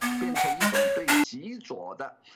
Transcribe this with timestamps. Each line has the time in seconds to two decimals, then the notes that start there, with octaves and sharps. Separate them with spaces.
0.02 B3
0.35 F#5
0.61 G#3
0.73 C#5
1.08 D4